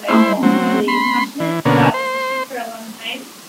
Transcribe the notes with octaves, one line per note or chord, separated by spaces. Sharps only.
E4 C5
F#3 C4
B5 C6
E3
B2 D3 A#3 C#4
C5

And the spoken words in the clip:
I've been really passionate about this issue for a long time.